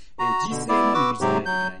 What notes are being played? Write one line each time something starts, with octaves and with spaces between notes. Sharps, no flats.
F#4 A#5
B2 D3
B3 E4 D5
F#4 B4 D6 E6
G#2 C3 F#3 C4 G4
F#3 G6